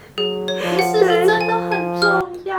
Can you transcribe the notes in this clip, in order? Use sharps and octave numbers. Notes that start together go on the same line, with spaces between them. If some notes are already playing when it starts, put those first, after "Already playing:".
F#3 G#4
C#5
F3
F#5
A4
G#5
G#5
F6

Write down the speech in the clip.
不是，是真的很重要。